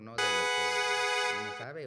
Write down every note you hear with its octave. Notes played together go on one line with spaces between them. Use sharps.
G#4 B4 F#5